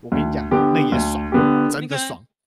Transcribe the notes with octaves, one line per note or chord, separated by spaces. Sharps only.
D2
D3 B3 G4
D2
D3 B3 G4